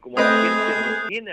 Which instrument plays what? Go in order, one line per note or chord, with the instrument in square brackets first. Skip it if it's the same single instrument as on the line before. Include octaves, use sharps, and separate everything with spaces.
[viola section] A3 [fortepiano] C4 B4 D#5 [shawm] G#4 [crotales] D#6 F#6 G6